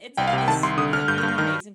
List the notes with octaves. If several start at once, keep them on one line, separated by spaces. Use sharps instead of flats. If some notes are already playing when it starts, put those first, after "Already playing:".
C2 G5
F5
C3
G5
D#3 A5
C2 C6
D3 D#6
D3 F6
G2 G6
F6
G2
G6
D#3 F6